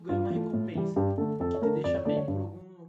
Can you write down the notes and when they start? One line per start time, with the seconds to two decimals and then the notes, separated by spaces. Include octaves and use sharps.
0.09 G2 F4
0.30 E3 A3
0.53 A2
0.75 E3 G3
0.96 G2 G4
1.18 D3 A3 A4
1.40 F2 A4
1.55 C#5
1.62 D3 A3 A#4
1.84 F2 D5
1.95 C#5
2.05 D3 A3 D5
2.17 C#5
2.28 G2